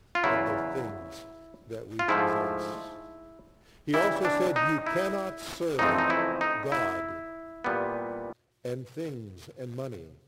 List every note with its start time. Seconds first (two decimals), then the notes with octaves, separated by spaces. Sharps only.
0.15 F4
0.24 E2 C#3 F#3 E4
1.99 F4
2.08 G#2 F3 A3 E4
3.94 C#3 E3 G3 E4
4.25 D4
4.56 D#4
4.86 E4
5.79 F2 C#3 E3 A3 C4 D#4
5.98 D#4
6.10 E4
6.41 D#4
6.72 E4
7.64 A#2 G3 B3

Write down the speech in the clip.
of the things that we possess. He also said you cannot serve God and things and money